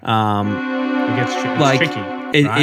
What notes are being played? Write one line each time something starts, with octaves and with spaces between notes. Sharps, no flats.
C4 D4 F#4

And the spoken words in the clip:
Um, It gets tri- like tricky. It, right?